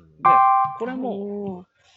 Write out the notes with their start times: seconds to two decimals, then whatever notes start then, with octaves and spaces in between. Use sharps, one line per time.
0.25 G5 C6 D6